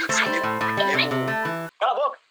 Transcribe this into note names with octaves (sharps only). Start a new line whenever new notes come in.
A3 C5
G3 C5
A2
A2
G3
C3
C3
A3
E3